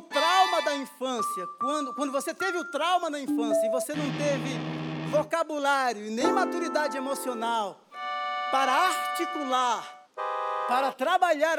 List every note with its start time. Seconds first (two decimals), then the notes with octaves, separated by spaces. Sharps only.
0.10 A5 B5 D6
1.19 D6
1.61 D6
2.40 F6
3.28 D4
3.51 E5
3.95 E2 D#3
6.21 C4 D#4 F4 G4 A4
7.95 D5 F#5
10.18 G4 G#4 B4 C5 D#5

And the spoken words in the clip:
trauma da infância, quando, quando você teve o trauma na infância e você não teve vocabulário e nem maturidade emocional para articular, para trabalhar